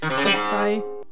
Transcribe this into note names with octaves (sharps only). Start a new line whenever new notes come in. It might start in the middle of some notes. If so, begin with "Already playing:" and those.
D#3
C3
C#3
G3
G#2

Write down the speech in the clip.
Ich habe zwei